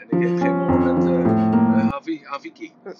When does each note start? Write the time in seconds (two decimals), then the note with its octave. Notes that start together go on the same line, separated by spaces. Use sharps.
0.12 F3
0.41 C#4
0.69 F2
0.97 F3
1.25 A2
1.52 A#3